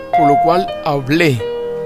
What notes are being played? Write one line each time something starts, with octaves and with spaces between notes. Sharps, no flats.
F5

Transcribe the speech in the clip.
por lo cual hablé.